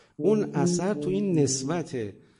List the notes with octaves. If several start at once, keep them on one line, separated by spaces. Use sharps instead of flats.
D3
F3
D3
C3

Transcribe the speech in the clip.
اون اثر تو این نسبته